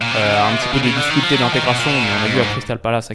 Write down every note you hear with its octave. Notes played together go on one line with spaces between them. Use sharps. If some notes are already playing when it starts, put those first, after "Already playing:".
A#2
C3
C#3
D3
C#3
C3
B2
C#3
C#3
D3
D#3
F3
F#3
F3
D#3
C3
B2
A#2
B2
A#2
A2
G#2
G2
G#2